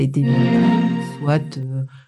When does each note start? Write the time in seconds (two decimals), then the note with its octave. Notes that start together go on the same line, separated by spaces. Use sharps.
0.21 C3 F3 A#3 A#5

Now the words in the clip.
été victime, soit euh,